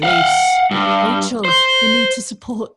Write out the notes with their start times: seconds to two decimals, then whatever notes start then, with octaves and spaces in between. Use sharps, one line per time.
0.03 F5 F#5
0.71 G2
1.45 C5